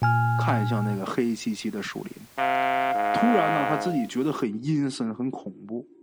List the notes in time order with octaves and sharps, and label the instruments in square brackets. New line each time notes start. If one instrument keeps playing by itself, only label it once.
[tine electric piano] A#2 G#5 F6
[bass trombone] C3 [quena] F5
[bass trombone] G#2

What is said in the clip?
看向那个黑漆漆的树林。突然呢，他自己觉得很阴森、很恐怖